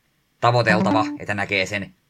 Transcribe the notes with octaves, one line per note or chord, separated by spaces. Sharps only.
F#3
G3
D4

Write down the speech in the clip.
tavoiteltava, että näkee sen